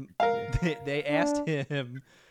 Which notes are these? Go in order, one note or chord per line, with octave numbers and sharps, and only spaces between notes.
A#4 F5
D4